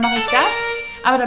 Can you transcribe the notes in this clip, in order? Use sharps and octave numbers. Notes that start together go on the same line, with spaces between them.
F#5
A4
D5
A#4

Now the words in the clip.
mache ich das. Aber da